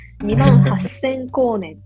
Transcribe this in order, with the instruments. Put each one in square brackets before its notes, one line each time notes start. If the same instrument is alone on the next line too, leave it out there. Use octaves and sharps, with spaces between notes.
[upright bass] C#4
C#3
F#3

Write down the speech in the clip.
2万8000光年。